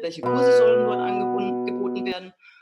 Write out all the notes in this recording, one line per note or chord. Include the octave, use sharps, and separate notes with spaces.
B2 B3